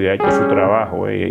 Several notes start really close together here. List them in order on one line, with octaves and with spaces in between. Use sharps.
G#4 G3 C#4